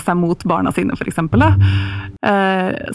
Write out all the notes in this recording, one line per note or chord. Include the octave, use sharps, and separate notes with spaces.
A2
F#2
G2